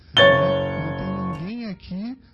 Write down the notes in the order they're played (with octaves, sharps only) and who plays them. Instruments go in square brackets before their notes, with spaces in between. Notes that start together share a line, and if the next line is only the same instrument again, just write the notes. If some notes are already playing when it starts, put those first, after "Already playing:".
[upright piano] F#1 C#5 A6 G7